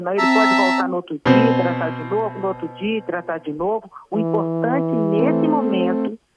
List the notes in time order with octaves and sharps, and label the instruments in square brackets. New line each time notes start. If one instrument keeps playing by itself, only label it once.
[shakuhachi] C4 [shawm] E5 [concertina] A5 A#5 E6
[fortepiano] B2 C4
[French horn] E3
[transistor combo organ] A3 C4